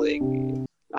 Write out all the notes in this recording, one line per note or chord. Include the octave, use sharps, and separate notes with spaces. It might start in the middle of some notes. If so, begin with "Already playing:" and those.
Already playing: D4
C3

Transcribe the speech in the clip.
De que